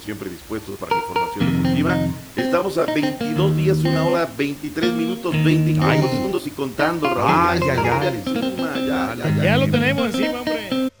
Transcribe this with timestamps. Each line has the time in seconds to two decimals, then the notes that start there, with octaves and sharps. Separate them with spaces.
0.91 A#4
1.16 A#4
1.40 F2 C3 D#3 A#3
1.65 C4
1.90 D#4
2.38 C4
2.88 D#4
3.03 C4
3.21 A#3
3.36 D#2 D#3
3.85 C4
4.83 A#3
5.32 D#2 D#3
5.82 C4
5.92 D#4
6.02 C4
6.79 D#4
7.05 F4
7.28 F3 G#4
7.33 F2
7.62 C5
7.78 A#4
7.85 G#4
7.92 A#4
8.02 F4
8.27 C4
8.36 A#3
8.42 C4
8.59 C4
8.75 C4
9.24 G#2 D#3
9.74 A#3
9.98 A#3
10.14 C4
10.23 D#4
10.47 D#4
10.72 C4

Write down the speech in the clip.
siempre dispuestos para la información deportiva. Estamos a 22 días, una hora, 23 minutos, 24 Ay. segundos y contando, Raúl. Ay, ya ay. ya encima, ya, ya, ya. Ya lo tenemos encima, hombre.